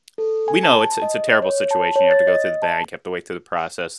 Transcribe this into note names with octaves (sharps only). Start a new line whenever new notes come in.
A4
G#5
A5
D#5
C#5
A5
C#5
A6
D#5
A5